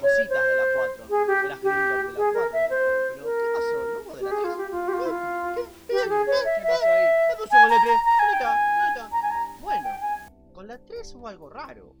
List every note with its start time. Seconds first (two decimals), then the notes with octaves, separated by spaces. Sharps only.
0.03 C#5
0.30 C5
1.10 G#4
1.27 G4
1.63 G4
2.17 G#4
2.34 A#4
2.53 E5
2.70 C5
3.23 A#4
4.20 G4
4.31 G#4
4.44 F4
4.58 G4
4.71 F4
4.88 G4
4.93 F4
5.05 E4
5.10 F4
5.91 G4
6.09 G#4
6.27 C#5
6.45 E5
6.63 E5
6.81 E5
7.51 G#5
7.70 A#5
7.87 A#5
8.05 A#5
8.19 G#5
8.33 G5
8.46 G#5
9.12 A#5
9.22 G#5
9.30 A#5
9.67 G#5
9.83 G5
10.01 G#5